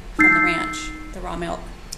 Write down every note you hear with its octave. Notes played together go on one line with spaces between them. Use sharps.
D#4 E6 G6 A6 C7